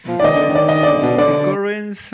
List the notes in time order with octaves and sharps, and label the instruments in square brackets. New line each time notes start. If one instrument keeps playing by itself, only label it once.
[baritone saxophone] F3
[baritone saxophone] D#3 [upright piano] D5 D#5
[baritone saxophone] D3
D#3
[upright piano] D5
D#5
[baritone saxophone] D3 [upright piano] D5
[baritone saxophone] B2
[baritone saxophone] D3 [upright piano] D5